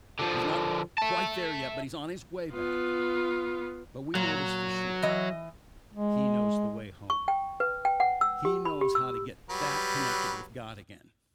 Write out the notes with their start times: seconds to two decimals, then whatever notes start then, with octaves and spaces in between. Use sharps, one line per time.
0.19 D3 F3
0.98 E5 A5
2.52 B3 F4
4.15 A#2 F#3
5.02 E3 D#5
5.93 G#3
7.10 C#6
7.28 G5
7.60 B4
7.85 G5
8.00 F#5
8.21 E6
8.45 G4
8.65 B5
8.81 G4
8.95 E6
9.50 F#3 G3 B4